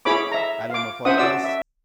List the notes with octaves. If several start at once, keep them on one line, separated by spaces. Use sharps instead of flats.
E4 G#4 C#5 B5 D6
E5 A#5
F5 D6
C#4 C5 E5 F#5 D#6
F#4 D5 E6
E5